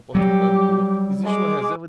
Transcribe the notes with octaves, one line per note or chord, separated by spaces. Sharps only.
F#3 G3 G4
G#3 D6